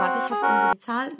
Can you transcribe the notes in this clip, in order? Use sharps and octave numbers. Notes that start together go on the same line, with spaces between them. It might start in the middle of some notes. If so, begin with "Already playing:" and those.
Already playing: C4 F#4
G#4
C#4 F#4 A#4